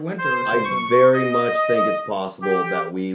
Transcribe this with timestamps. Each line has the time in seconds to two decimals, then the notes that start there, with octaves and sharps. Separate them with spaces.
0.18 C5
0.64 C#6
1.13 D#5
2.42 G4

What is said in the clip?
winter or I very much think it's possible that we